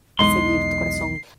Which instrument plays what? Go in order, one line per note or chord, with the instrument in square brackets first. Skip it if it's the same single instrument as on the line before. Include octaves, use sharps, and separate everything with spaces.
[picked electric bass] B1 E2 [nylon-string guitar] G#3 D#4 D#5 [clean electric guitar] C6 [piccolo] C7